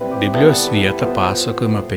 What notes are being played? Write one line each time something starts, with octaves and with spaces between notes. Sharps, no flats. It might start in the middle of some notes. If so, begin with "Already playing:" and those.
Already playing: G3 C4 E4 B4
G4
G3 B3 E4 A4
B4
B3 F4 C5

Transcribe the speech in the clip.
Biblijos vietą, pasakojimą apie